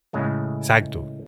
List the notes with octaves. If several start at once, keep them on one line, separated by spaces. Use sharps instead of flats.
A2 C#3 G#3 A3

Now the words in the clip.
Exacto.